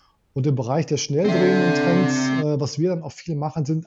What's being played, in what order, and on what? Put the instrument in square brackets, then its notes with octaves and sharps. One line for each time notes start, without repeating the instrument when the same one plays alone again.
[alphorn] D3 [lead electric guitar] C4 E5